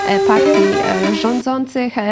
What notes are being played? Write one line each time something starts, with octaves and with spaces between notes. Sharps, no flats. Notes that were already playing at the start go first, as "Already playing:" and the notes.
Already playing: G4
C4
D4
D#4
F#4
G4
A4
F#4
D#4